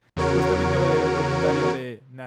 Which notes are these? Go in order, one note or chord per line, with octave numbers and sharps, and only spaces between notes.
E2 C#3 F#4 A#4 C#5 D7